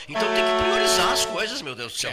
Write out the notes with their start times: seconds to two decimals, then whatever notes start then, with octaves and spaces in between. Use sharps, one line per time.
0.15 F#3 A3 E5